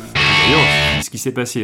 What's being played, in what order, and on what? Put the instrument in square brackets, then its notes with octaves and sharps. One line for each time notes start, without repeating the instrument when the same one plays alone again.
[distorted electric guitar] D2 F#4